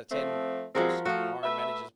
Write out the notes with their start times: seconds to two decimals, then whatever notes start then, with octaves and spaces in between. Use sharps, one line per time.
0.11 F3 A3 C4
0.75 F3 G3 G#3 C4 F#4 A#4
1.05 F3 A3 F#4
1.43 A3 B4 E5